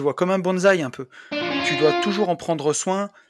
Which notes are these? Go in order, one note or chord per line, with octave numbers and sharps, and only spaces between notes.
D4
F3
C#4
F4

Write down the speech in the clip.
vois comme un bonsaï un peu. Tu dois toujours en prendre soin.